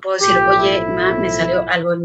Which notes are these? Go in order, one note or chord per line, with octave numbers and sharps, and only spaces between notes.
B1 A2 F3 G4
E4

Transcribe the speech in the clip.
puedo decir, oye, ma, me salió algo en